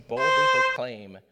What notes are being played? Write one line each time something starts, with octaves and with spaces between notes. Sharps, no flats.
C5